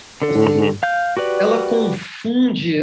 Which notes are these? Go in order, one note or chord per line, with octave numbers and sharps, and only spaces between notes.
D3 A4
F5 G6
F#4 G4 B4 D5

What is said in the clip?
Assim, uhum. Ela confunde